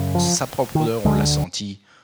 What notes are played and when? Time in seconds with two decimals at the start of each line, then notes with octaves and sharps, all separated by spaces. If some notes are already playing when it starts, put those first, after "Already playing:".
Already playing: F#2 C#3
0.15 F3
0.75 D#3
1.05 D2 D3 G#3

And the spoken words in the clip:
sa propre odeur, on l'a senti